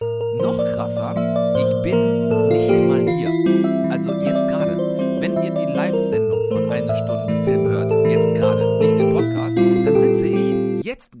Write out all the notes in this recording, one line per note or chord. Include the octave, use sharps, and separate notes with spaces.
A2 A#4
A#4
F3 A#3 C5
D5
A2
D5
F3 A#3 E5
D5
A2 C5
F3 A#3 A#4
A2 A4
F4
F3 A#3 G4
E3 F4
E4
G3 C4
E5
E3
D5
G3 C4 E5
D5
E3 D5
C5
G3 C4 C5
C5
E3 E5
D5
G3 C4 C5
A#4
A2 A4
A#4
E3 A3 C5
D5
A2 E5
D5
E3 A3
G4
A2 G4
A4
E3 A3
A#4
A2 C5
A#4
E3 A3 A4
G4
A#2 E4
E4
G3 C4 F4
F4
A4
A#2 G4
G3 C4 G4
F4